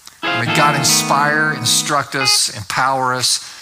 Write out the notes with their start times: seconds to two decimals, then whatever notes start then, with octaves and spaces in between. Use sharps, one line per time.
0.23 E4 G#4 A4 C5 F5
0.46 D#3 E3 A#3 F4 G#4 A4
0.88 D#3 A3 B3
2.21 G#4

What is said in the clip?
And may God inspire, instruct us, empower us